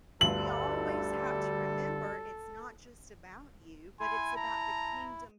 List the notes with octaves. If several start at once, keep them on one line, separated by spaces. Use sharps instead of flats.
G1 D2 G3 A4 F#7
E4 G#5 C6
A5 A#5